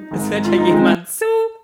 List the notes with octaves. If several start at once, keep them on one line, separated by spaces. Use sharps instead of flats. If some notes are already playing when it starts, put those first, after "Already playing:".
Already playing: D#4
G#1 G#2 G#3
F4
D#4
D#3 G#3 C4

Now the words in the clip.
Es hört ja jemand zu.